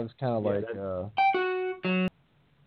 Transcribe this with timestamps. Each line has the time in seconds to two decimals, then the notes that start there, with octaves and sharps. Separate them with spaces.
1.18 G5
1.34 F#4
1.85 F#3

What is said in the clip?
was kind of Yeah, like uh,